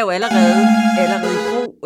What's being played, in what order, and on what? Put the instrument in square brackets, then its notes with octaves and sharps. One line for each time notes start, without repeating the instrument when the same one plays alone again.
[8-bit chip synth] F#5
[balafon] A3 [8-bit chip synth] F5 G#5
[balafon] G#3
A3
[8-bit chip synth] G#4 B4